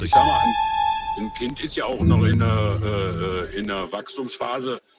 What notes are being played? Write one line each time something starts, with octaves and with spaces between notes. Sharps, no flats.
G#5 A5
E2 G#2 E3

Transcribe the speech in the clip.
ich sag mal, ein, ein Kind ist ja auch noch in einer, äh, äh, in einer Wachstumsphase